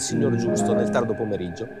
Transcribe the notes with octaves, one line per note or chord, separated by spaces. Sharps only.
A#2 F#3 A#3
G#2 F3 G#3 D#5
F5
D#5